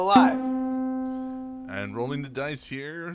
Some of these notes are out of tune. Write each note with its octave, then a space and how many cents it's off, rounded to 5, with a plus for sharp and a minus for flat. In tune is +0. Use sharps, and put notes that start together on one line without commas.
C4 -15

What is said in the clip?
alive? And rolling the dice here,